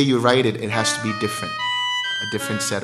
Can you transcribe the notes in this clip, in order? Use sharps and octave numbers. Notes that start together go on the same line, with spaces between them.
D4
D#5
B5
G6
C#4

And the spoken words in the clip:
you write it, it has to be different a different set